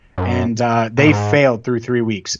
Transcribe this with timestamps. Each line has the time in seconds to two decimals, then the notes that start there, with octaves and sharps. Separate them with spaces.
0.18 F#2
0.98 A#2
1.07 G#2